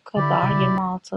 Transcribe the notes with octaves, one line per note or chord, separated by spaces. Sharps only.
D3 E4 G4 D5
C3
D3
C3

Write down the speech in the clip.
kadar 26